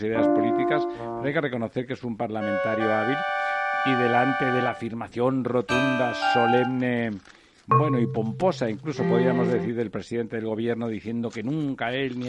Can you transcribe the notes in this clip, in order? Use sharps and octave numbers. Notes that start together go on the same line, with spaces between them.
D4 F4
A#2
C#5 F#5
D5 F#5 G5
D4 E4 D#6 G6 D7 G7
G5 G#5 F6 F7
C3
F3 G4